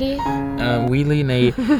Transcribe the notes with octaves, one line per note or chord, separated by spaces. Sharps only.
A#5
C#3 G#5
F5